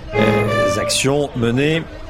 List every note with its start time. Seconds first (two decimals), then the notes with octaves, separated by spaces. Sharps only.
0.13 A2 G#3 G#4
0.48 D5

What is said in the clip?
euh, actions menées